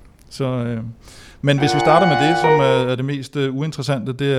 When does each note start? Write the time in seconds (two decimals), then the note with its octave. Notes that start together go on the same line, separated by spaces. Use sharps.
1.58 A#2 F#5
2.44 A#4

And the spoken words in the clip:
Så, øh, men hvis vi starter med det, som er, er det mest øh, uinteressante, det er,